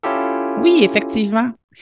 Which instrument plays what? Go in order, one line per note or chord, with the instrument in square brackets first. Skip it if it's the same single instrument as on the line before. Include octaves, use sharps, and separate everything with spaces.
[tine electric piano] C#4 E4 F4 G4 A4